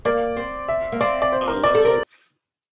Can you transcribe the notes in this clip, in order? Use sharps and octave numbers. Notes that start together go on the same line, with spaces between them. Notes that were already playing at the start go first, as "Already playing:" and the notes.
A#3 D5
C4
E5
A#3
C4 D5
D5
C5
A#4
D5
A4
A#4